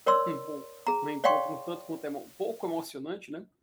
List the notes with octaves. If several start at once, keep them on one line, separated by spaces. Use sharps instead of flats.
A#4 C#5 D5 C6 E6
G#4 A#5
C#5 D5 F5 G5 C6 C#6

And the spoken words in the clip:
Um, um reencontro um tanto quanto emo pouco emocionante, né?